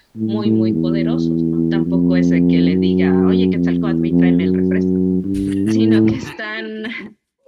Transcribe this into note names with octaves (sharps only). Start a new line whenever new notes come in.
A2
A2
E2
F2
F#2
F2
E2
F2
F#2
G2
A2